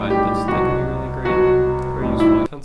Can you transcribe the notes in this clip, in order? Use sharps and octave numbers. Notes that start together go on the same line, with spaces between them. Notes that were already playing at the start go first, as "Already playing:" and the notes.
Already playing: B1 A2 G3
G4
C2 B2 F#3 F#4
C2 B2 F#3 F#4
B1 A2 G3
E4